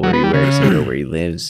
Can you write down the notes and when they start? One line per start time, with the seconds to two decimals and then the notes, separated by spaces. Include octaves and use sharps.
0.03 F#3
0.13 B3
0.24 G3
0.34 C#3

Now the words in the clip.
where he works and go where he lives.